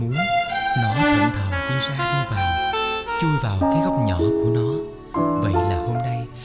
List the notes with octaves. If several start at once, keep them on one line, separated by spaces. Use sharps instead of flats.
F5
G5
D4
C#4
F4
G5
A4
A#4
C#4 D#5 G#5 A#5
E4 G#4
E3 D4 E4 C6
F4 A4 A5
F5